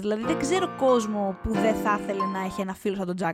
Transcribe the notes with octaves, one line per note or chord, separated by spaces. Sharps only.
A#2 F3 A#3 D#6
D6
C#6
E3 G3 B3 D4 F4
C6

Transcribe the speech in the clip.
Δηλαδή δεν ξέρω κόσμο που δεν θα ήθελε να έχει ένα φίλο σαν τον Jack,